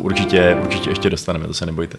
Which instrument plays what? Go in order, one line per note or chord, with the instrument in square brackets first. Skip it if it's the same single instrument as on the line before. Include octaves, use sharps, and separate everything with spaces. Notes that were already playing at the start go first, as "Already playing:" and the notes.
[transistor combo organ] G3 [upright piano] F4
[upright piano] F4
[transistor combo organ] G3
[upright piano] E4
[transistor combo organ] G2
[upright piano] D4
[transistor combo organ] G2 [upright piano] C4
[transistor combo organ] G2